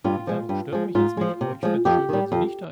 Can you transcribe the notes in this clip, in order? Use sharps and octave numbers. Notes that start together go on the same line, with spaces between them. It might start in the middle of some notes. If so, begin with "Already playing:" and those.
G2 F4
F3 G#3
G2
F3 G#3
G#2 F4
F3 G#3
C3
F3 G#3
F2 G4
D#3 G3
F2